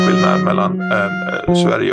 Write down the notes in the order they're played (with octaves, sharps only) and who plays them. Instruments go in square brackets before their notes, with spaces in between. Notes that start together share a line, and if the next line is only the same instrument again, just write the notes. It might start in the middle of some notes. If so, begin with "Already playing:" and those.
Already playing: [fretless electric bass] F#3 [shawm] D#5
[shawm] F5
[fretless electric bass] F3